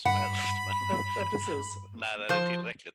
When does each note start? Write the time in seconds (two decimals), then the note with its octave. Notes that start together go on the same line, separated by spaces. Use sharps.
0.05 G2 F#5 B5
2.29 F3 C5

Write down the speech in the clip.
som helst. Men ja, precis. när är det tillräckligt?